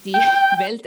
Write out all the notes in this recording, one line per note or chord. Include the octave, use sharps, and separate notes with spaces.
G5